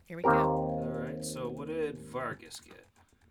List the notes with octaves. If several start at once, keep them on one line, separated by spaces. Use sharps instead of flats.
D#2 A#3 C4 G4 A#4